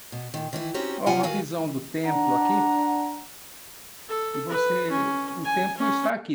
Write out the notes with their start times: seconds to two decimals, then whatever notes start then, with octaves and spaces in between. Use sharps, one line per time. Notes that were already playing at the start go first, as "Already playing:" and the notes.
0.12 B2
0.34 A#2 D#3
0.53 D#3 E3 E4
0.74 C4 C#4 D#4 F#4 G4
1.06 C3 F3 C#4 F4 F#5 G#5
1.23 D#3 B3 F#4 F5 G#5
2.06 D4 F#5 A#5
4.09 A4
4.49 B4
4.90 C#4
5.45 G#5
5.78 C#4